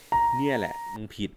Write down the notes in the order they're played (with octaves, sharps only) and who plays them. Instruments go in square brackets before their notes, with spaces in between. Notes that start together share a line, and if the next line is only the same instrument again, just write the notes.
[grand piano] A#5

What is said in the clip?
เนี่ยแหละมึงผิด